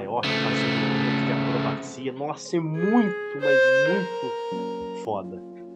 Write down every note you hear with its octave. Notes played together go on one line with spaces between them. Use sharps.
C#3 A3
G#4
C5
A#4